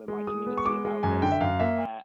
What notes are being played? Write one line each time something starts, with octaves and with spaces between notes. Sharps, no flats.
G#3
G#3 D#6
B3
C#6
G#3 D6
G#3
F#2 G#5
D3 G5
E5
F#2 F5
A#3 E5